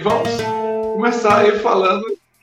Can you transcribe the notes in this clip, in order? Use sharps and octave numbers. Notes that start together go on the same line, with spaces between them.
A#3
A#3
A3
A#3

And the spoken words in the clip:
Vamos começar aí falando